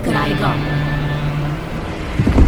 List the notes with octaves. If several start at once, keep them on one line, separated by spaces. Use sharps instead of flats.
D3 A6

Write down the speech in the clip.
कराएगा।